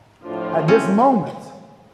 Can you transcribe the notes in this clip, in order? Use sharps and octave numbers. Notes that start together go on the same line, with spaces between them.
A2 F3 D4 F4
C4 C#4